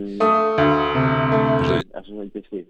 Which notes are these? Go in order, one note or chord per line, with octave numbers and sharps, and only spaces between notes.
A3 D#6
D2
C3
A3